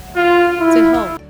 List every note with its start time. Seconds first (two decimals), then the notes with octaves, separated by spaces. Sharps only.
0.16 F4
0.60 E4